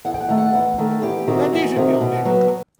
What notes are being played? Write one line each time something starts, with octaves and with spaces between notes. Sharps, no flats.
E2 F#5
G5
F#5
D#3 A3
F#5
E2 F#5
D#3 A3
E2 G4
G4
C3 D#3 F#4
E2
C3 D#3
B2
F#3 B3